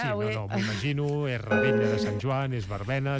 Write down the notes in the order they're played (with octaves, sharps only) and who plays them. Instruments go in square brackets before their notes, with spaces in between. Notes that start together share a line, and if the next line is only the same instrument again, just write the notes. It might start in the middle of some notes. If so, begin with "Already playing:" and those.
[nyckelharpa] G#3 B3 [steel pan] A3 [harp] G#4 [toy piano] C5